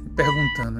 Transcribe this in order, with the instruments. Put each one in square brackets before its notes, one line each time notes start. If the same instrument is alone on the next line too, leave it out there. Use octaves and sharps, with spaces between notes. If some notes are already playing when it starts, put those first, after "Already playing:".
[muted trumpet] B5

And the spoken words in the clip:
perguntando,